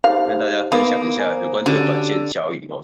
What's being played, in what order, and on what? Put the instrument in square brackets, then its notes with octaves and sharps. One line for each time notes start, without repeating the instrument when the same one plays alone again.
[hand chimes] D#4 G4 C5 [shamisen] F5
[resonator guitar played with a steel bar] A#3 [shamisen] B3 [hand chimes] D#4
[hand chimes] C5 G#5
[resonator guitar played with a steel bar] D3 [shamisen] C#4 [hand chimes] F#4 G4 D5